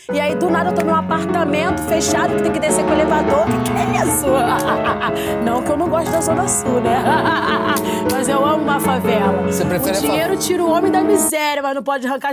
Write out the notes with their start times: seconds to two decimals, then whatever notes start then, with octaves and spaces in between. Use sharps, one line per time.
0.09 F#2 B4
0.29 C#3 B4
0.33 G#3
0.49 F#2 G#4
0.68 C#3 G#3
0.89 F#2
1.09 C#3 E3
1.29 F#2 F#4
1.48 C#3
1.53 E3
1.69 D#2
1.88 C#3 G#3
2.08 D#2 E4
2.28 C#3 G#3
2.47 D#2
2.67 D#3 F#3 A3
2.87 D#2 E4
3.07 D#3 F#3 A3
3.27 C#2 A4
3.47 B2 A3
3.67 C#2
3.88 B2 A3
4.07 D#2 A4
4.27 D#3 A3 F#4
4.47 D#2 A4
4.56 C#5
4.67 A3 D#5
4.70 D#3
4.77 E5
4.87 C#2 D#5
5.06 C#3 E3 E5
5.26 C#2 D#5
5.46 C#3 E3
5.66 E2
5.86 B2 F#3
6.06 E2 G#4
6.26 B2 F#3
6.46 C#2
6.65 B2 F#3 A3
6.85 C#2 F#4
7.06 B2 F#3 A3 E4
7.25 G#2
7.45 F#3 A3
7.65 G#2
7.85 F#3 A3
8.05 G#2 B4
8.25 E3 A3
8.44 G#2
8.65 E3 A3
8.84 F#2 A4
9.04 C#3 G#3 A4
9.24 F#2 B4
9.44 C#3 G#3
9.64 D#2
9.84 D#3 A3
10.03 D#2 A4
10.24 D#3 A3
10.43 G#2
10.64 D#3 A3
10.83 G#2 F#4
10.93 D#4
11.03 D#3 A3 E4
11.13 D#4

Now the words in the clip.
E aí, do nada, eu tô num apartamento fechado que tem que descer com o elevador. Que que é isso? Não que eu não gosto da Zona Sul, né? Mas eu amo uma favela. Você prefere a o fa- dinheiro tira o homem da miséria, mas não pode arrancar